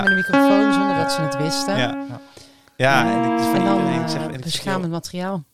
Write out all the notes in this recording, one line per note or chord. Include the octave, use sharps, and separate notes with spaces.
G6
C#4
A#3 E4